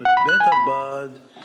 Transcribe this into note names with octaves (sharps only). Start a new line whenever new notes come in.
F#5
B5
F#6
G#5
B5